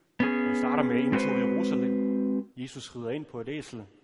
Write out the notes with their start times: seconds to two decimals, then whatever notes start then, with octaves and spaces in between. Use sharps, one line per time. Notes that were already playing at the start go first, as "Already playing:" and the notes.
0.20 B3 C#4 G#4
1.12 G#3 C4 F#4 A4 B4 C5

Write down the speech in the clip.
hvor vi starter med indtog i Jerusalem. Jesus rider ind på et æsel.